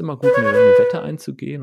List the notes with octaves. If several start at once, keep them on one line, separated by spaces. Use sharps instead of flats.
B4
C#5
C#5
B4